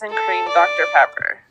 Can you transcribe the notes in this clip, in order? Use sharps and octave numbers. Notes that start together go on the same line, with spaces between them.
A4
D5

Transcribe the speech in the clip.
and cream Dr Pepper,